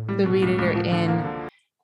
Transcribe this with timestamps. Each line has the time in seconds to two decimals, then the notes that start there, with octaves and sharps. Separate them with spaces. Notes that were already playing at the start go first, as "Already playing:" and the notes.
Already playing: A2
0.09 G3
0.26 B2
0.42 C#2
0.58 C#2
0.75 F3
0.92 D3
1.08 A#3
1.24 D3